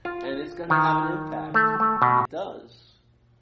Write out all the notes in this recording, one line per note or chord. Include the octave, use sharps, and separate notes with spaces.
F4
D#3
A3
A3
B2